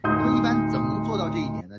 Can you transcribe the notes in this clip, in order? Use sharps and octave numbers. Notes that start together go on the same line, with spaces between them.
D1 D#4 C6 D#6 G6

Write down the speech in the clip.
那么一般怎么能做到这一点呢？